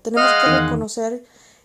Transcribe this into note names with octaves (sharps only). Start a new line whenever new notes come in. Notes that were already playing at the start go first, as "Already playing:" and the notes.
G#3 D#5 F5 F#5 F6
E2 D#3